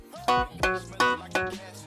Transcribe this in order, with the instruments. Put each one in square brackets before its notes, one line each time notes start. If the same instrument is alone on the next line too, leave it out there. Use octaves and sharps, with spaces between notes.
[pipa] B3 F#4
F#3
B3 F#4
F#3